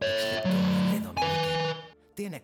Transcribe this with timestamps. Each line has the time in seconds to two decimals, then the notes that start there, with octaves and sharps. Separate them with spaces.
0.02 C#5 E5
0.45 F#3 A3
1.17 B4 G#5